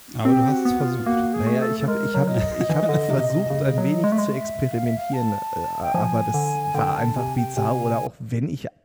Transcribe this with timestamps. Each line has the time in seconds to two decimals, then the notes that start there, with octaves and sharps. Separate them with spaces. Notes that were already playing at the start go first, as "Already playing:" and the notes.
0.25 C4 G4
0.43 G4
0.52 F#4
0.65 B3
0.80 F4
1.06 A#3 F#4
1.33 G#4
1.47 A3
1.60 A4
1.79 A4
1.87 G#3 A#4
2.14 F#3
2.28 D#5
2.70 E3
2.89 D3
3.10 C3
3.30 C3
3.50 C#3
3.78 F#3
4.04 G#3
4.12 A3
4.18 G#3
4.32 E5
4.71 F5
4.85 E5
4.98 F5
5.13 A5
5.83 G5
5.94 F3 G#5
6.34 D3
6.74 D3 G5
6.96 A5
7.16 C3 G#5
7.36 G5
7.57 C3 G#5